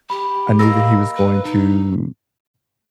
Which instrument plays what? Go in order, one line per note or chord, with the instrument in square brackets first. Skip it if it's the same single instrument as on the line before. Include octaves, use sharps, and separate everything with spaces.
[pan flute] G4 [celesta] B5
[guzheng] A#3 A#4 D#5 [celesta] B5 E6 A#6
[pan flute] B4
D#4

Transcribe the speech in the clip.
I knew that he was going to